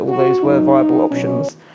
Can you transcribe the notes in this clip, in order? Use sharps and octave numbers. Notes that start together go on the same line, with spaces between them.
F#4
F#2 C#3 F#3 D#4
B2 F#3 C#4